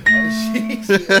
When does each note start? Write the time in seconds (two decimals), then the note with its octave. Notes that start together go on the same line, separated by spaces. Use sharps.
0.06 A3 A#6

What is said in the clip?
Uh, she, she,